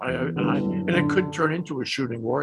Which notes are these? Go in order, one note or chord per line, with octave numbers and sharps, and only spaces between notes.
E2
D3 G3 B3 E4
F#2
D3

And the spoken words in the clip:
I, and I and it could turn into a shooting war.